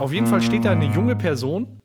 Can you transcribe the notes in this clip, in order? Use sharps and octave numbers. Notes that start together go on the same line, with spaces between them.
A#2
G#2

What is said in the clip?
Auf jeden Fall steht da eine junge Person.